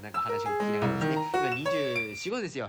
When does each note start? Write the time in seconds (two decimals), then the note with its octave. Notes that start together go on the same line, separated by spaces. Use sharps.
0.14 E6
0.29 A#4
0.46 G#4
0.60 G#3
0.82 C2
1.01 D#3
1.16 A#5
1.34 F#4
1.52 E7
1.65 C#5
1.96 D7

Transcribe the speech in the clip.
なんか話を聞きながらですね。今24、5ですよ。